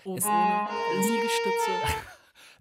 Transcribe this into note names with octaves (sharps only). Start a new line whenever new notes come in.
G#3
A#4
A4